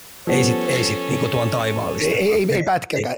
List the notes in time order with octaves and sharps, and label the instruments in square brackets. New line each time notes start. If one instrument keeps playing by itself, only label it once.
[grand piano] F3 G3 B3 [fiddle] C#4 A4